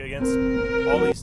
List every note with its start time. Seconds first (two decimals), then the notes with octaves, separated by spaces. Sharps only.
0.20 C4 A#4
0.56 C4
0.93 F#3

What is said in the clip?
against all these